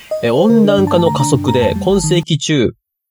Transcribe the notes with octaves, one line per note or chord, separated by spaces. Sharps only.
D#5
D5
C5
D3 A#4
D4 D5
G2
A5
A3
A5
D3 A#5
D4 A#5
G2
A3 A#5
F2 A5
G3
G1
D#3